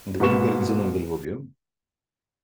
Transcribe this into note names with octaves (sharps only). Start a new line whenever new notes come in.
G#2 B2 A#3 B4 C#6 E7